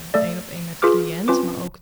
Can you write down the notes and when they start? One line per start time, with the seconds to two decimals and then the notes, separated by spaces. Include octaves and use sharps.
0.14 A3 A4 D5
0.82 F4 G#4 B4 D6 F6
1.28 C4 C#4 F4 B4 D6